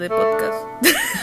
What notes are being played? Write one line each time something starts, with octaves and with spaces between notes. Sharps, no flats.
A3 A4
D4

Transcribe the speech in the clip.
de podcast